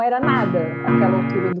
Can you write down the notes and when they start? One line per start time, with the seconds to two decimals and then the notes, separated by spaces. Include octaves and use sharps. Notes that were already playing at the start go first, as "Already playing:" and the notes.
0.23 A#2 C#3
0.88 A#2 C#3